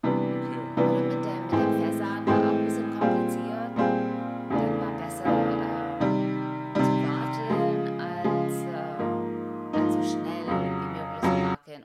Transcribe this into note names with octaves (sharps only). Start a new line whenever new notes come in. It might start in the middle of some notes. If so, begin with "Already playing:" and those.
C3 E3 G3 B3 D4
C3 E3 G3 B3 D4
A2 E3 G#3 C4
A2 E3 G#3 C4
A#2 G3 C4 F4 G#4
A#2 G3 C4 F4 G#4
E2 C#3 E3 A3 D4
E2 C#3 E3 A3 D4
C3 D#3 G3
C3 D#3 G3
C#3 F3 G#3
C#3 F3 G#3
G#2 F3 A#3 D#4
G#2 F3 A#3 D#4
F2 C#3 F#3
F2 C#3 F#3